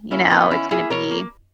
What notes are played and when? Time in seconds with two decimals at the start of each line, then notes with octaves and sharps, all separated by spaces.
0.11 A#3 C#4 E4
0.30 A#3 B3 D#4
0.51 D#3 C#4 E4
0.71 A#3 E4 G#4
0.90 B2 A#4 C#5
1.11 A#3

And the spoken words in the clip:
You know, it's gonna be